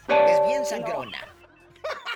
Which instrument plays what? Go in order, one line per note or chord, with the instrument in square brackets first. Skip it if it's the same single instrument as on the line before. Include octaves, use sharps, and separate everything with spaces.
[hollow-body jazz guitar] G4 B4 C#5 D5 G#5 A5